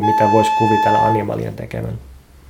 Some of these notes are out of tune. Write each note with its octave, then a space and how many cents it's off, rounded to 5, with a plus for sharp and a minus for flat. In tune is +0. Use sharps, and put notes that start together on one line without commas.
A5 -20